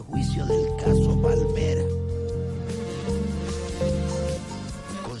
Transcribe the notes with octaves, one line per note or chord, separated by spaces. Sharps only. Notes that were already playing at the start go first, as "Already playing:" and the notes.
G1 F2 C3 D#3 G3 G5
A4
G1 F2 C3 D#3 G3 A4
A#4
F2 C3 F3
F2 C3 F3
D#2 D3 G3 A#4
D#2 D3 G3 C5